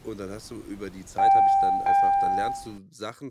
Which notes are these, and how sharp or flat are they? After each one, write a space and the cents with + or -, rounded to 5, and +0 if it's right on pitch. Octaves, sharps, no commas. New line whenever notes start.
G5 +0
G5 +20